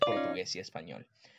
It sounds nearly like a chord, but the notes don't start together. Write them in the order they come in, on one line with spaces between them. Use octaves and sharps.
D5 F4 D#4 C#4